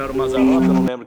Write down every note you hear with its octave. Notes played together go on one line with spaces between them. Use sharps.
C3 G4
C4
F#3